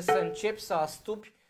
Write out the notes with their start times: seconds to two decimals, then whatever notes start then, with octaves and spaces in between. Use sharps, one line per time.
0.08 A4 F#5